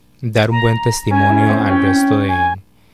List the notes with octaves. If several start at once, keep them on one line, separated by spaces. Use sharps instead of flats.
A#5
C#4 G#5
C#4
E4
C#4
C4
C#4 G5
G#5